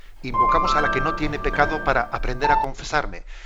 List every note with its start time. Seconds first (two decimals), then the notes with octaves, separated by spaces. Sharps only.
0.34 C6
0.49 D6
0.64 E6
0.78 G6
1.53 G6
2.44 A5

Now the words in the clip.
Invocamos a la que no tiene pecado para aprender a confesarme.